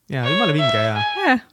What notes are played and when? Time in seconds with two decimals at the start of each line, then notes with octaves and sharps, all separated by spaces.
0.24 C#5
0.60 E5
0.97 G#5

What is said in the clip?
ja jumala vinge ja yeah.